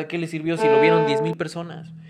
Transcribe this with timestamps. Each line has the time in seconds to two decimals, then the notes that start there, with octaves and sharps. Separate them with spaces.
0.58 A3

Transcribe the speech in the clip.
¿De qué le sirvió si lo vieron 10 mil personas?